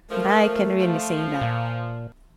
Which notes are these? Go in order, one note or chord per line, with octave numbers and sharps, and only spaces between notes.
F3 A3 A#4
F3 F5
A#2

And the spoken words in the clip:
I can really say that.